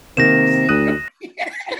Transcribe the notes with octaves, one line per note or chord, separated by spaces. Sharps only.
C3 D#3 A#3 A#6 E7
D2 D#6 F#6 D#7